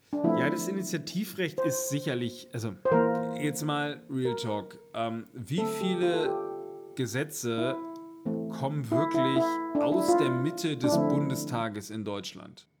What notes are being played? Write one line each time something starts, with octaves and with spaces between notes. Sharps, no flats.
D4
F3 A3 C4 E4
C5
C5
E3 A#3 A#4
A#4
D3 A3 C4 A4
G4
F4
A4
G4
E4
E3 A3 C4
E4
E4
E4
D4
E4
F4
D4
D3 F3 A3 C4 E4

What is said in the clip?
ja, das Initiativrecht ist sicherlich, also hm. jetzt mal Real Talk. Ähm, wie viele Gesetze kommen wirklich aus der Mitte des Bundestages in Deutschland?